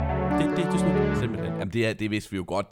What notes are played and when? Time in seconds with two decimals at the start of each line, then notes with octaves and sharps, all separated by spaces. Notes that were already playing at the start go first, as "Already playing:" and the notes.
Already playing: D2 C#3 A3
0.09 F#3
0.31 D4
0.52 D3
0.73 D2
0.94 G#3
1.16 A2
1.37 E3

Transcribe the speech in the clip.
Det, det, det er slut. Simpelthen. Jamen det, er, det vidste vi jo godt.